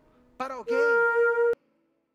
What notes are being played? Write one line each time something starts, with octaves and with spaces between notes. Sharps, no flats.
A#4